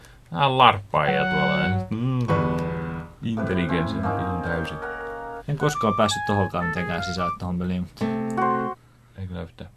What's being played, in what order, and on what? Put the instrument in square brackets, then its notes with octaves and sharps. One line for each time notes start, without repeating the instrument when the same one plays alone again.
[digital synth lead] F#3 [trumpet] F#5
[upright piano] G1 E2 B4 C#6
[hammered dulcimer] A2 C3 B4
C4 C#4 E4
A#3 C4 C#4 D#4
C#5 F5 G5
A#4 F#5 A#5
[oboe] F#5
D6
G#5
A4
G#4
F5
D6
[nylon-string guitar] C3 A3
[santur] F#4 C5